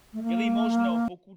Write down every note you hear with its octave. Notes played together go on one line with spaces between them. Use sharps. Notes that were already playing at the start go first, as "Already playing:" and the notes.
A3
A#3